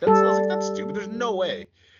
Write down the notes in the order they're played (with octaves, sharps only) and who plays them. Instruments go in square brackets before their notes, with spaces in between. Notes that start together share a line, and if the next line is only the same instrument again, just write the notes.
[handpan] G3 A4